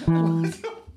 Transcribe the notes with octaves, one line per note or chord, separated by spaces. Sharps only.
E3